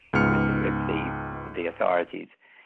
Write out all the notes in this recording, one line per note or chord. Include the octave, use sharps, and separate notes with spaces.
C#2 G#2 B3 F6 C#7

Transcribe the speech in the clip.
with the, with the the authorities,